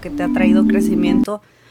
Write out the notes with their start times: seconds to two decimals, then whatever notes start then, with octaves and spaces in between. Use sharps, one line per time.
0.08 D4
0.23 B3
0.36 A3 D4
0.67 G4
0.80 E4
0.93 D4
1.06 G3 B3